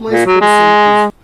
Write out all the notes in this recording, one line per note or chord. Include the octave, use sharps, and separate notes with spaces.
A#2
F#3
G#3